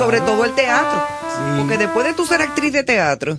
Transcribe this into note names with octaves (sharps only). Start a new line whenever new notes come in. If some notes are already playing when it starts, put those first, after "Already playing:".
C4
D4
E4
E4
D4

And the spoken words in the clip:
Sobre todo el teatro. Sí. Porque después de tú ser actriz de teatro,